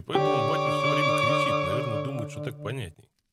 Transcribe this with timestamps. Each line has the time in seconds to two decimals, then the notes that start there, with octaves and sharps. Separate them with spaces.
0.15 D3 G4 C#5 D6